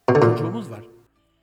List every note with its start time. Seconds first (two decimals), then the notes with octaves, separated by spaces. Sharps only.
0.09 B2
0.15 D3
0.22 A#2